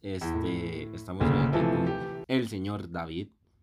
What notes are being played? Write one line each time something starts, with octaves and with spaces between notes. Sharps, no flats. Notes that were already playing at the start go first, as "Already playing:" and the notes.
E2
A2
F1 D2 A#2 C#3
C3 E3 F3 A3
G4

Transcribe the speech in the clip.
Este, estamos hoy aquí con el señor David